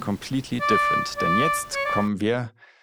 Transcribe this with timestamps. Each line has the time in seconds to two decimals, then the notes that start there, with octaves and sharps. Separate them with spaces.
0.61 D5
1.17 D5
1.74 C#5
1.85 D5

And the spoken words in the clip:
completely different. Denn jetzt kommen wir